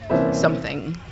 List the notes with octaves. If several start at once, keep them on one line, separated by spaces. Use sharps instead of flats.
C2 C3 E3 A#3 C#4 C5 E5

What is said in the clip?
something,